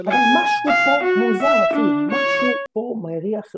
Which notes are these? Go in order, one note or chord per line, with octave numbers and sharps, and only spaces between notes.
G#5
F5
F#4
E5
D4
C#5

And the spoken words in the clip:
אבל משהו פה מוזר, אחי. משהו פה מריח...